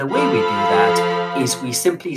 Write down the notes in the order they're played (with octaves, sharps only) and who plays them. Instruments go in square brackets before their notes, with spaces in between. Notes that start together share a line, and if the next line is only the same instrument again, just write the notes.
[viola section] F3 A4 F5 B5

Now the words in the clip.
the way we do that is we simply